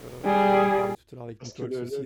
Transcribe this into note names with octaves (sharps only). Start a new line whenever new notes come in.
G3 G#4